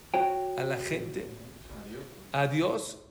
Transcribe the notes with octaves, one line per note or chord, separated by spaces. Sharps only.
F#4 C#5 G5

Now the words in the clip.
A la gente. A Dios